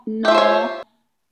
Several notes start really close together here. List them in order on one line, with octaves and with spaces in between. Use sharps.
G4 E5 F4 C5 C#5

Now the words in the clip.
no,